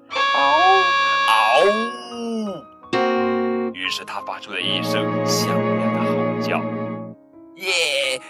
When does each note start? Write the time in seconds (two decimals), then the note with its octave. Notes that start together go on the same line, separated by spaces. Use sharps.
0.11 C#5 D6
2.93 A#3 C4 F#4
4.60 A#2 F3 A3 D#4 G#4 C#5